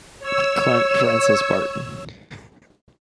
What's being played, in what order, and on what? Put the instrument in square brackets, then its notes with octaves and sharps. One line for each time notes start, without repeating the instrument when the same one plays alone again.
[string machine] C#5 E6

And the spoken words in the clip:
Clint Francis Barton.